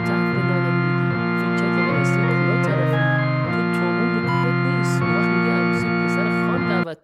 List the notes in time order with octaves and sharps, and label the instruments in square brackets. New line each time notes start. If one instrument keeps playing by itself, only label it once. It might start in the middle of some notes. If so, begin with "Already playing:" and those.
Already playing: [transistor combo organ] A#2 F3 C6
C3 F3
A#2 F3 C6
C6
C5
C3 F3 C#5
A#4
C5
C3 D#3 A#4
G#5
C6
A#2 F3 C6
C3 F3
A#2 F3 C#6
A#2 F3
A#2 F3 C6